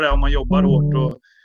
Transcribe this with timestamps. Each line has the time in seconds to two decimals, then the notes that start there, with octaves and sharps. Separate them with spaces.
0.10 E1
0.50 F#3
0.69 D3